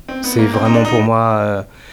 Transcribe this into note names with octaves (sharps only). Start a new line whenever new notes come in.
C4
B3
A#3
C4
D#4
D4
D#4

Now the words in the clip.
C'est vraiment pour moi, euh,